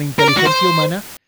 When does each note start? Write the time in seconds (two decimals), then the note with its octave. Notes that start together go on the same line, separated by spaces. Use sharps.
0.19 A#4
0.28 D5
0.37 F#4
0.46 C5